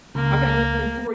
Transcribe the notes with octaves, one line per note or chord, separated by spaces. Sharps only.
C#2 A#3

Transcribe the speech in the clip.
I've got nothing for